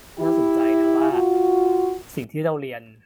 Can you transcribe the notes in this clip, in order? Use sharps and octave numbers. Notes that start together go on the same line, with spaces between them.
E4 G4
F4 F#4